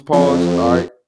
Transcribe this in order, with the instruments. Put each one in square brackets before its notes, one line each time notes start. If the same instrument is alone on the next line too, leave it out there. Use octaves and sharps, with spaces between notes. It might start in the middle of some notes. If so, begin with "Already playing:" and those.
[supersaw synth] F2